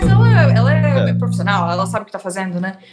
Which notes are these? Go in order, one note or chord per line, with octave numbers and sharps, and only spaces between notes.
A#2 F3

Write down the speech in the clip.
mas ela, ela é, é, profissional, ela sabe o que está fazendo, né?